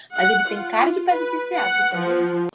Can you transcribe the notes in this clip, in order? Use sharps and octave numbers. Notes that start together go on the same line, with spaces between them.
F#5
F4
B4
F#5
F3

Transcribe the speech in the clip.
mas ele tem cara de peça de teatro, sabia?